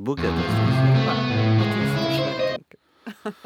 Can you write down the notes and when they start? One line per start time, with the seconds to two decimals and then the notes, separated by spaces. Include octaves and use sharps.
0.18 E2
0.38 F3
0.49 A2
0.65 C3
0.95 A3
1.09 B3
1.30 A2
1.59 G#3
1.81 C#3
1.96 E4
2.19 C5
2.40 D#5